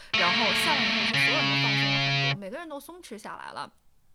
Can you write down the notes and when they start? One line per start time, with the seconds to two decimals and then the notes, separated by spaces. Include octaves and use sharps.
0.14 A3 A#3
1.14 C#3